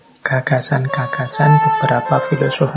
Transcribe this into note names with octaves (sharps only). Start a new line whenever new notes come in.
C#5
A4
C5